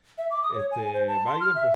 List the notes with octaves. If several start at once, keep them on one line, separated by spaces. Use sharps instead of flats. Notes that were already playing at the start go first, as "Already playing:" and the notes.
E5
D6
D#6
C#5
G#5
C5
A5
C6
F6
E5